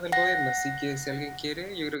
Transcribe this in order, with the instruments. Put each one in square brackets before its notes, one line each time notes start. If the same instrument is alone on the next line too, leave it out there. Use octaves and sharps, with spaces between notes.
[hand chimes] F#5 A#6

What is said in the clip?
del gobierno, así que si alguien quiere, yo creo